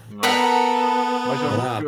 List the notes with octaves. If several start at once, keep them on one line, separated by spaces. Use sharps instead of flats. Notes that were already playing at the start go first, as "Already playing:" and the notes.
B3 A4 A#4 F#5 B5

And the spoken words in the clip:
Ouais. Moi, j'avoue voilà, que...